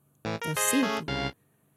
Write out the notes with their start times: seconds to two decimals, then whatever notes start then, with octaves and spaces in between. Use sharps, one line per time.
0.25 A2 E3
0.41 A#4
0.57 G#4 C5 D#5
0.83 A3 C#4 G#4
1.08 C2 C#3 F5